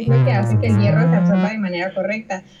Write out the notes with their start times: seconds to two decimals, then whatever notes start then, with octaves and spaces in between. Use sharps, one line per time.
0.07 C3
0.22 B2
0.37 A#2
0.53 G#2
0.65 G#2
0.77 A2
0.88 D#3
1.00 E3
1.16 F3
1.31 F#3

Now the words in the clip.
es lo que hace que el hierro se absorba de manera correcta.